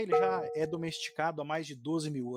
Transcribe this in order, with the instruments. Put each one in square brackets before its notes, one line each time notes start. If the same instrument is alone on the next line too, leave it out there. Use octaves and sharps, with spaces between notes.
[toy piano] A#4 F#5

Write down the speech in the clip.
Ele já é domesticado há mais de 12 mil